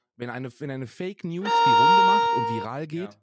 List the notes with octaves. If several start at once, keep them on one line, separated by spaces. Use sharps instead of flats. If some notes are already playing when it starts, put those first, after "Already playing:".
A#4 A#5